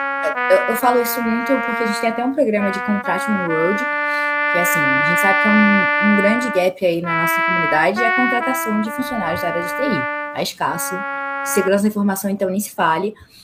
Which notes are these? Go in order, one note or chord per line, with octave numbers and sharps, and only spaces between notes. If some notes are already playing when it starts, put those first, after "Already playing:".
Already playing: C#4
B3
A#3
B3
C#4
D4
E4
F#4
E4
D4
C#4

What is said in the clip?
é, eu, eu, falo isso muito porque a gente tem até um programa de contrating road, que é assim, a gente sabe que é um, um grande gap aí na nossa comunidade é a contratação de funcionários da área de TI. Tá escasso. Segurança da informação, então, nem se fale.